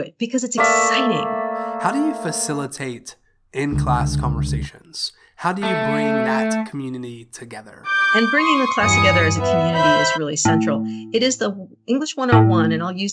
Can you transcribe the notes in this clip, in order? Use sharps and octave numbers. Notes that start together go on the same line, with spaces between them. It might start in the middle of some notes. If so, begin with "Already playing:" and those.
A3 A#3 D5 E5
C#2 D3
A3
D6 G6
C6 C#6 D#6
E2 G2 E3 G#5 D#6 C#7
B3 E5
C5 E5 B5 G6 B6
A2
A2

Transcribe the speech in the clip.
it because it's exciting. How do you facilitate in class conversations? How do you bring that community together? And bringing the class together as a community is really central. It is the English 101, and I'll use